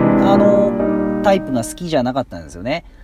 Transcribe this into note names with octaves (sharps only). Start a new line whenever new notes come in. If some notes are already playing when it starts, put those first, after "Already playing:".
Already playing: C3 E3 G#3 D4
A#2 G3
A#2 G3 D#4